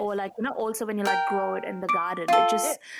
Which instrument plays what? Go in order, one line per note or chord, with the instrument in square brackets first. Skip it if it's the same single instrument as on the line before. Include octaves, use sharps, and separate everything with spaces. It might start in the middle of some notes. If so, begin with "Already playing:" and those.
[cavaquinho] A#4 G5
[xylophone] D6 D7
[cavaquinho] F4 A4 [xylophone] F5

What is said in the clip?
Or like, you know, also when you like grow it in the garden, it just, yes.